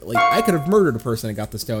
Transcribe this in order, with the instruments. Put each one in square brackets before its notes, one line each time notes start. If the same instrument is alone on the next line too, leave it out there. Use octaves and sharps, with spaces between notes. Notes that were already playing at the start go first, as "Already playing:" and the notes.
[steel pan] F5 C#6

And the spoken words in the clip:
like I could have murdered a person and got the stone.